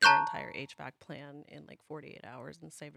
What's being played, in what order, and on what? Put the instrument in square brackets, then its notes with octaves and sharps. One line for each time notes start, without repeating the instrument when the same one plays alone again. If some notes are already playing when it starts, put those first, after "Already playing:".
[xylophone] A5 A#5 C#6 F#6 G6